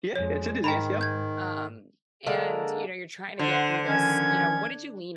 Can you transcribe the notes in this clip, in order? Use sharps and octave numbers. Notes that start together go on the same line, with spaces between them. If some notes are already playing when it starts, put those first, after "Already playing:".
F2 G#3 C#5
G#2 D#3 G5 A#5 B5
G6 G#6
D3 G#3 A#3
D3 C5 F#5
D#3 F3 C#4 G#6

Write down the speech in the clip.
Yeah, it's a disease. Yeah. Um, and you know you're trying to get through this you know what did you lean